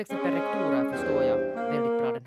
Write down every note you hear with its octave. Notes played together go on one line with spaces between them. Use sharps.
G#3 C4 C#4
E2 G2 C4 G4 C5
A#3